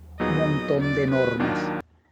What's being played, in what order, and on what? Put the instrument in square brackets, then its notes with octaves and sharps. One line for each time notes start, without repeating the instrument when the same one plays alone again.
[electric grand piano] A#2 F#3 B3 D#4 G#4 [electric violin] D#5
[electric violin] D5
B4
[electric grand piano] D#2 D#3 F#3 A#3 D4 [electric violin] F4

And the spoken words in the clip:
montón de normas